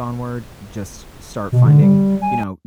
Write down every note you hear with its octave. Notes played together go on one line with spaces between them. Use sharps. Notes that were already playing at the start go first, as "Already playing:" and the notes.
B2
D3
G3
G#5